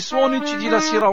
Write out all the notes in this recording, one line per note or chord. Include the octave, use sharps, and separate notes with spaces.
D#4
D4
D#4